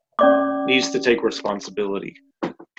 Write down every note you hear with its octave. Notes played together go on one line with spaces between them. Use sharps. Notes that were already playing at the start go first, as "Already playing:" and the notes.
C#4 D5 D6